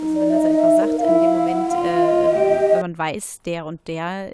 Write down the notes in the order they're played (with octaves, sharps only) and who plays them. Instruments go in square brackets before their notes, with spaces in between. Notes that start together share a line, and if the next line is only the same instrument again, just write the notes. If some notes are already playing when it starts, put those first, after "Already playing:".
Already playing: [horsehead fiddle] D#4
[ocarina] D5
E5
D#5
D#5
E5
A#4
F5
[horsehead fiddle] E4 [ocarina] E5
[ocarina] F5
F#5
[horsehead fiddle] F4 [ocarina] F5
[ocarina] D#5
[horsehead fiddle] G4